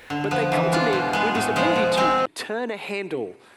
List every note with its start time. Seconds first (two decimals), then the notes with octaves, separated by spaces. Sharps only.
0.10 D3
0.31 F3 B3
0.52 E3
0.72 G#3 D4 F4
0.93 B2
1.13 G#3 B3
1.35 A2
1.56 F3 G#3
1.76 B2
1.97 G#3 C4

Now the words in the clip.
But they come to me with this ability to turn a handle